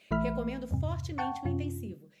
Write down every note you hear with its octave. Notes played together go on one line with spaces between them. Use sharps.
A#1 E3 A3 E5 B5 F6
E2 G2 C3
F#5 G5 A5 C#6
F#2 C3 C#4 F4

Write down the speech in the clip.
Recomendo fortemente o intensivo.